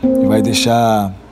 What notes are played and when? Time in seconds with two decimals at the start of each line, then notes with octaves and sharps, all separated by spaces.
0.03 A#3 C4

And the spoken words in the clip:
e vai deixar